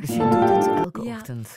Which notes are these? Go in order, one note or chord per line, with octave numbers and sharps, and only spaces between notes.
A#2
A#2 A4 A5
F4 F5
G3 G4 G5
D4